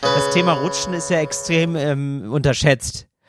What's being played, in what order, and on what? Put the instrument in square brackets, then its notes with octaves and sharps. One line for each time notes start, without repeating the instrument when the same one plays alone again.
[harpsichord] C#3 B4